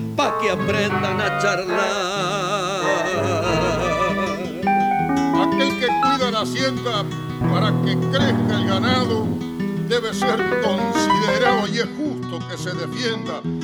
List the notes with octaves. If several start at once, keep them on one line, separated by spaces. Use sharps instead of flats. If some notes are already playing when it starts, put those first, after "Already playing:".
G#3 A3
C#5
D3 F#3 F#4
F#3 B4 D#5 F5
G3 A3 G#4 C5 D#5
D#3 C5 D5 A5 A#6
G#2 C#3 G3
A#1 D#3 A3 E4 F6
D5 B5 D6 A6
G5
F#5
C#4
E4
D7
G#5
E6
B2 E3
G2 A#2
G4
F#4
B3
C#5
A#3
D#4
B5
C5
G4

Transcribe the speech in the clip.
pa' que aprendan a charlar. Aquel que cuida la hacienda para que crezca el ganado debe ser considerado y es justo que se defienda.